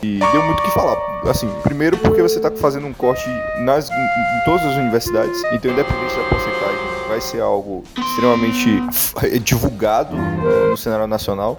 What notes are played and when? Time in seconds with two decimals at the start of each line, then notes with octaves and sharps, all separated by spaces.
0.21 D5 A#5 C#6 D6
1.93 A3 F#4
3.02 D#5
3.90 F5
5.06 F4
5.44 D#5
5.68 G#2 D#3 F3 F#3 G4 C5
7.97 B3 C6
10.11 E2 G2 F4
10.43 A#4 C5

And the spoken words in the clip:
e deu muito o que falar. Assim, primeiro porque você tá fazendo um corte nas, em todas as universidades, então independente da porcentagem, vai ser algo extremamente divulgado no, no cenário nacional.